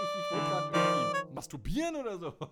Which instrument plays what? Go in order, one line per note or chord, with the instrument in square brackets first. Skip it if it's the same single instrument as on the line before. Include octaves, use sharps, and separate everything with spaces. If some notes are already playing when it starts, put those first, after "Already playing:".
Already playing: [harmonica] D5
[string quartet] D3 E3
[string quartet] D#3 F3 [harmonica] D5
[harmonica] C#5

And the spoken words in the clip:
Ich, ich wollte gerade irgendwie masturbieren oder so.